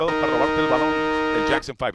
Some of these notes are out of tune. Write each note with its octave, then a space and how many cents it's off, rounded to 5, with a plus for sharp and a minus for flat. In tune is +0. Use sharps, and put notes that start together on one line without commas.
D#4 +0 A#4 +0